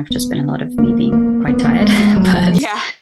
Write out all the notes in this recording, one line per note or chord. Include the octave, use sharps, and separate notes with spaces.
B3
A#3
A#3
B3
A#3
G#3
G#3
F#3
F3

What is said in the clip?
of just been a lot of me being quite tired. but Yeah.